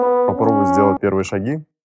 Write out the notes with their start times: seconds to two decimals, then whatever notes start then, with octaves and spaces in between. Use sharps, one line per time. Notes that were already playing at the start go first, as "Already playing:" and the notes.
Already playing: B3
0.37 C#4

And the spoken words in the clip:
попробовать сделать первые шаги